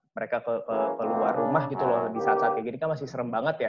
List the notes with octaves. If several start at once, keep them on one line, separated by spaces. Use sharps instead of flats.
E3 F#3 G#3 A#3 C#4
B2 D3 E3 F3 A#3 C4
C#3 D4
F#2 A2 F#3
D#2 D3 A#3 B3 G4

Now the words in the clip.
mereka ke, ke keluar rumah gitu loh di saat-saat kayak gini kan masih serem banget